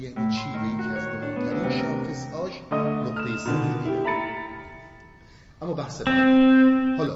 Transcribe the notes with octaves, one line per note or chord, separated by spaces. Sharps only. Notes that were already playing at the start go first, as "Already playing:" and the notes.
A2
C6
D#3
F#4
C#5
D4
B3
D2
C3
A#4
D3 A3 D#5 D#6
F6 E7
B2 D3 D#3
E4 G4
E5 A#5 B5 A6 C#7
C4